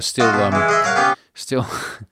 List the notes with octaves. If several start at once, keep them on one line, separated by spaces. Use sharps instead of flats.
F4 F#4 D#5
B2
E3 G#3
G#4 D#5 E5
A#4 C#5 F5 F#5
B3 C#4 G4 F5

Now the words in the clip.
still um, still